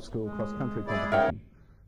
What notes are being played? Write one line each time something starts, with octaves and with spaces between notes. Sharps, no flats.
G#3
G#3 E4 G#4 D5
G#2 C#3 A#4 C#5 E5 G5